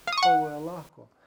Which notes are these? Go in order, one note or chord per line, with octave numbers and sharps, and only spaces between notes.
F5
D#6
C#6
F#5